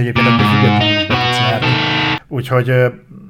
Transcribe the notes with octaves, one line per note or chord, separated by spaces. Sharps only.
A#2
G#2
D#4
B2 F#4
D#3 A4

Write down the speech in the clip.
egyébként ettől függetlenül is be tudsz járni. Úgyhogy